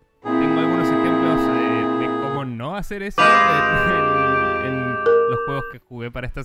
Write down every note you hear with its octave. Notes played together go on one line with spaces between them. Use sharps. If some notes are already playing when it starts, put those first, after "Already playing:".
A#2 C4 E4 G#4
F2 G#3 F4 G4 B4 D6 G6 F7
A#4